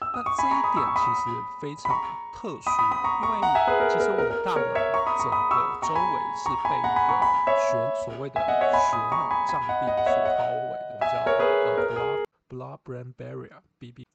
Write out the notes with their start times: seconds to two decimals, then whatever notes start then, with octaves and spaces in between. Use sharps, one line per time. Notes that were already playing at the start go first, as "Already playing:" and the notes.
0.02 E6
0.14 D#6
0.26 C#6
0.39 G#5 B5
0.51 A#5 C#6
0.64 B5 D#6
0.77 C#6 E6
0.88 C#6
0.96 B5 D#6
1.85 B5
1.90 A#5 C#6
2.67 B5 D#6
2.79 B5 D#6
2.91 B5 D#6
3.04 A#5 C#6
3.23 A#5 C#6
3.42 F#5 A#5
3.55 E5 G#5
3.67 G#4 B4
3.80 A#4
4.00 A#4
4.18 A#4
4.31 A#4
4.56 A#4 C#5
4.75 C#5 E5
4.94 A#5 C#6
5.06 B5 D#6
5.19 A#5 C#6
5.32 B5 D#6
5.51 C#6 E6
5.82 A#5 C#6
5.95 G#5 B5
6.46 A#5 C#6
6.65 G#5 B5
6.84 F#5 A#5
6.96 G#5 B5
7.09 A#5 C#6
7.22 G#5 B5
7.47 C#5 E5
8.36 E5 G#5
8.48 D#5 F#5
8.61 C#5 E5
8.73 G#5 B5
8.93 B5 D#6
9.12 A#5 C#6
9.31 G#5 B5
9.49 G#5 B5
9.69 D#5 F#5
9.87 D#5 F#5
9.97 F#5
10.06 C#5 E5
10.25 D#5 F#5
11.01 E5 G#5
11.26 A#4 C#5
11.39 G#4 B4
11.78 A#4
11.96 G#4